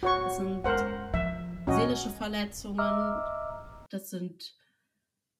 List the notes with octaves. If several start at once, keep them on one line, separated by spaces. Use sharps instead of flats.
A2 F#4 C#5 C#6
F#2 G#3 A#4 C5 F#5
F3 E5
A#2 E3 C#4 F#4 D#5
D#5 E5 A#5 D6 E6 F6